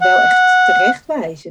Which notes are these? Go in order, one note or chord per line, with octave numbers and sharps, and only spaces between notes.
F#5